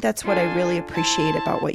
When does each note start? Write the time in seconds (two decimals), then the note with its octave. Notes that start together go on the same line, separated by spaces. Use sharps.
0.24 D4 F4 A4 G#5
0.92 E4 C5 A5